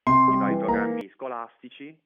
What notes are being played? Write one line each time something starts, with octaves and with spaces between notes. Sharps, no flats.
C3 C6
G3
E3
A#3 A#5